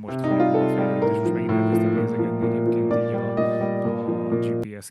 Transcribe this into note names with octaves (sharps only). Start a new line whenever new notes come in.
C3
D#4
G3
F4
C3 A4
G3
A2 A#4
F3
A2
F3
A#2
F3
A#2
F3
A#2 D5
G3
A#2 D#5
G3
A#2
F3
A#2